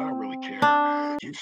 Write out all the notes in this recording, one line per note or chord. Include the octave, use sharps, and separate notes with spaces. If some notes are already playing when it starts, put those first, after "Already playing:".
Already playing: C4
D4